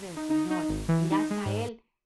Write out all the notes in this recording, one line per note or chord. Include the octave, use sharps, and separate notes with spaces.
D#4
D#4
D#4
G#1
E3
D#4
G#3
G#2